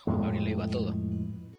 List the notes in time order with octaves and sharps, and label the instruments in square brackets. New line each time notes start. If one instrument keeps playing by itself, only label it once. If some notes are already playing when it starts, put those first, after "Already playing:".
[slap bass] F2 A2 G#3